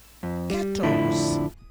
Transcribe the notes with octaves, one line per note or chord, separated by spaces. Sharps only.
F2
G3
F2 A2 D3 F3 D4 E4